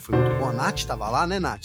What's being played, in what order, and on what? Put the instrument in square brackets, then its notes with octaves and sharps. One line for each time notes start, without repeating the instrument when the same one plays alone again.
[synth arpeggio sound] B2 [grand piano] D3 D4 C5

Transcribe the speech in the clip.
Foi muito bom. A Nath tava lá, né, Nath?